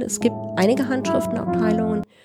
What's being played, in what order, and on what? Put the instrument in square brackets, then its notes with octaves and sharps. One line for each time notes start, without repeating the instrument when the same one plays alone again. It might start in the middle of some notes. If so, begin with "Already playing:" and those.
[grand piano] G#3
A2 A3
G#3
G3
G#2 G#3
[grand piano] F#2 F#3 [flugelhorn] E4
[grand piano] F2 F3 [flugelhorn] F4